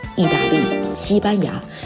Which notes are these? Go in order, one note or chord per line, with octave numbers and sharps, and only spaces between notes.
F4 G4
A#3
G3
D4